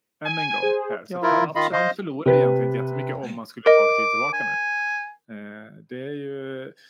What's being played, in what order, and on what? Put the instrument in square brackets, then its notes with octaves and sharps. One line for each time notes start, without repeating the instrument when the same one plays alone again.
[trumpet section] G#5
[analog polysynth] G#4 C5
[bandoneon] E4 F4 A#4
D#3 F4 D#5 F5 B5
C5 D#5 F5
[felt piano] C3 B4
[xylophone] A#4 D#5 [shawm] D6
[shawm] G#5